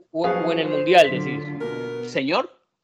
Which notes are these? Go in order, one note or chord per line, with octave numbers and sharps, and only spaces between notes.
F3 F#3 C#4 G#4 B4 F5
C5
D3 F#3 F4 B6
B2 B3 A#4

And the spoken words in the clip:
o, en el Mundial, decís. Señor.